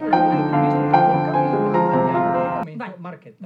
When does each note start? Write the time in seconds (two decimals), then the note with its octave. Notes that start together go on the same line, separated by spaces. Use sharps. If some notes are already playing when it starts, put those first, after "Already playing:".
Already playing: D#4
0.13 F3 G5
0.32 D3
0.53 D3 F5
0.73 C4
0.92 F3 G5
1.13 D3
1.33 C4 G#5
1.53 G#3
1.74 F3 A#5
1.93 C3
2.14 F4
2.34 C4